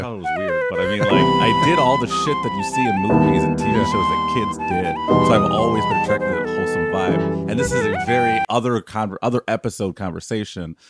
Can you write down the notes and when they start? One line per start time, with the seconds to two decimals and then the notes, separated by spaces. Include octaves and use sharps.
0.24 F#5
0.36 D#5
0.49 C5
0.61 B4
0.74 B4
0.86 C5
0.98 C5
1.10 C2 C3 E3 G3 B3 B5
2.10 D#6
2.27 C6
2.44 B5
2.60 A5
2.72 A5
2.85 G5
2.97 A5
3.09 D#2 D#3 G3 B3 E4
3.60 A5
3.75 B5
3.92 C6
4.59 A5
4.71 G5
4.84 G5
4.96 B5
5.08 E2 B2 G3 B3 D#4 C6
5.34 D#6
5.58 C6
5.74 B5
5.91 A5
6.08 C5
6.20 C5
6.33 B4
6.45 A4
7.07 F#2 E3 G3
7.57 B4
7.70 B4
7.81 A4
7.94 F#5
8.06 G5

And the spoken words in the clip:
childhood was weird, but I mean, like, I did all the shit that you see in movies and TV Yeah. shows that kids did. So I've always been attracted to that wholesome vibe. And this is a very other conver- other episode conversation,